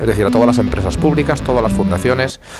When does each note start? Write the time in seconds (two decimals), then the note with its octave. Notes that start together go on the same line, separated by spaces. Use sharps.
0.02 A#1
0.27 B3
0.67 C#2
0.98 E3
1.15 C#2
1.38 G#1
1.66 G3
1.89 F#2